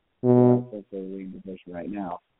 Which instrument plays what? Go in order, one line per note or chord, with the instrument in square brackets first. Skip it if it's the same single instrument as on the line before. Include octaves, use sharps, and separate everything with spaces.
[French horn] B2